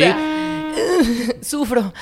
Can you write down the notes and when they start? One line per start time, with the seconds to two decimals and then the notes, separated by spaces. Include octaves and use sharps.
0.12 D#4